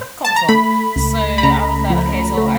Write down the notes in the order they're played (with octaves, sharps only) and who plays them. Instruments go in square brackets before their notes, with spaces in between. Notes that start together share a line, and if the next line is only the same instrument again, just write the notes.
[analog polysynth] A5
A#5
A3 B5
C#2
B5
C#3 A#5
F3
A3